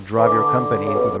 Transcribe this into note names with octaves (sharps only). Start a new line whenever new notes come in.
E3
D3 D6
D6
D6
C#3 D6
B2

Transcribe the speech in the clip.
drive your company into the